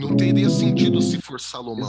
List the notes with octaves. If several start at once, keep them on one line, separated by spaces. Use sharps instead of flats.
B2 G#3 C#4 E4
C3 D#3 G3 B3 E4
A2 F3 G#3 C4 F4